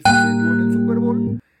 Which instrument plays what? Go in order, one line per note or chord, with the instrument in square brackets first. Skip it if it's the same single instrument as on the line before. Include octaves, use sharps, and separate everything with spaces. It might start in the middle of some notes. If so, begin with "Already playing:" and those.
[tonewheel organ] A2 G3 A#3 [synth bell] G5 F#6